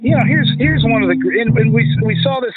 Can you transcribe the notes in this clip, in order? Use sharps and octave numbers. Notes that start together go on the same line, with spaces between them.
B2 D3 G3 A#3
D#1 C2 D3 D4
C4
B2 D3 E3 A#3
B2 E3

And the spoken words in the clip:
You know, here's here's one of the and, and we we saw this.